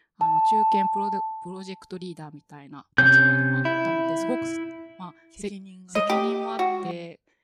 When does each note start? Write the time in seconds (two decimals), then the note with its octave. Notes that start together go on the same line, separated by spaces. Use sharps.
0.21 A5
2.98 C3 C#4 G6
3.65 E4
5.95 D#5
6.10 G4
6.59 F#4